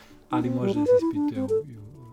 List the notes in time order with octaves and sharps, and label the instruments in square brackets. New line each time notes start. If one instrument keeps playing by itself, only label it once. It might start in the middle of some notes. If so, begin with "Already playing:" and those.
[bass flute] D#4
C4
G3
D4
B4
E4
D4
C4
A4